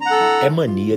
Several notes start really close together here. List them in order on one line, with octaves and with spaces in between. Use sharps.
A#5 F#5 A4